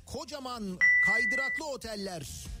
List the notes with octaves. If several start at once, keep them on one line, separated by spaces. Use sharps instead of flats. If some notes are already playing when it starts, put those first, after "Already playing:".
B6